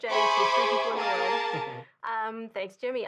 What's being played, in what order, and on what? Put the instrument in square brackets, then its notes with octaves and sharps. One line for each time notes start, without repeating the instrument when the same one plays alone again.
[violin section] G#4 C5 E5 B5 C#6 D6
A#3 G#4 A#4 A5